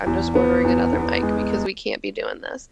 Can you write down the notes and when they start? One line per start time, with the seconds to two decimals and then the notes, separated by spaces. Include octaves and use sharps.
0.06 E2
0.35 B3
0.64 E2
0.93 B3
1.22 G#3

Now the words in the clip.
I'm just ordering another mic because we can't be doing this.